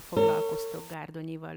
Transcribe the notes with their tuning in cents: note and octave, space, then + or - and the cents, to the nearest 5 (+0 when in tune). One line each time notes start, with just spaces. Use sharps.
A#4 -45 C#5 +0